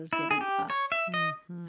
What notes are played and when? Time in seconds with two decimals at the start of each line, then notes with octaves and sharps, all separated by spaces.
0.13 E4
0.31 G#4
0.41 G4
0.70 C#5
0.92 E5
1.14 D#5